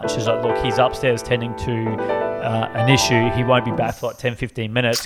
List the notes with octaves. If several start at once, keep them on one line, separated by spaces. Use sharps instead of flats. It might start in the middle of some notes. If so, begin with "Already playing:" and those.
A2 A3 D4 B4 E5
B4 E5
A4
G4 B4
G4
A4
A2 G3 B3 A4
G4 B4
A4 D5
B4 E5
D5 G5
G5 B5
E5 A5
E5 A5
G4
A2 E3 B3 E4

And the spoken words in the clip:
And she's like, "Look, he's upstairs tending to uh, an issue. He won't be back for like 10, 15 minutes.